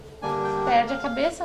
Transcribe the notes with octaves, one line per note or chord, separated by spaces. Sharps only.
D3 G3 A#3 D4 G#5
G5
F#5
F5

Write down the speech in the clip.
perde a cabeça